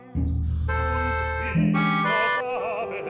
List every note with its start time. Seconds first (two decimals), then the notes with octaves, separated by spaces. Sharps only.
0.15 D#1 A1 C#4
0.68 A4 C5
1.55 E3 G#3 D4
1.74 C#4 G4 C#6
2.04 B4 D5 C6